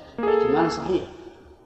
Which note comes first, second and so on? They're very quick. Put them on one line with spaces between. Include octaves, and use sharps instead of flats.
A#3 G#4 A4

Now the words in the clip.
احتمال صحيح.